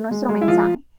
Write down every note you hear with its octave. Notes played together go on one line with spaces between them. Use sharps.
G#3
G#3
E4
F3 F4